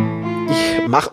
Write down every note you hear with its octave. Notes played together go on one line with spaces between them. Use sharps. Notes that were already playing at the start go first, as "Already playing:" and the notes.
Already playing: A2 E3 A3
F4
E4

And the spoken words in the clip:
ich mache